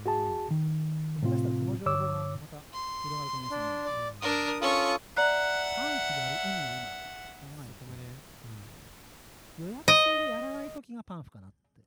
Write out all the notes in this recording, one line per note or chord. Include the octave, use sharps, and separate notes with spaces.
F#4 G#4 A5
D#3
A2 C3 C4 F4
G2 D3 C#5 D6 E6
C6
D4
D5
D4 A#4 D#6
C#4 F4 A4 C#6 D#6
D5 E5 F#5 A#5 F#6
D#5